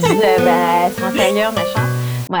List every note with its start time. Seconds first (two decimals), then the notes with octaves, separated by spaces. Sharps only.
0.05 A4
0.38 B3
0.98 A#3
1.18 C#5
1.57 D5
1.76 B2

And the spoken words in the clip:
dis euh, bah elles sont un tailleur machin. Moi